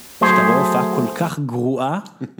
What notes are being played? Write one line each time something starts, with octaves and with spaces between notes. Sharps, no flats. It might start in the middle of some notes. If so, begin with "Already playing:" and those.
F#3 A3 G#4 C5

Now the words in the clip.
שאתה רואה הופעה כל כך גרועה